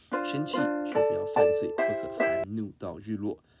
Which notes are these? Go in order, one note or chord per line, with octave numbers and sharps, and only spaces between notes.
D4 F4 C5
D4 F4 C5
A4 D5 A5
A4 D5 A5
E4 G4 C5 E5
E4 G4 C5 E5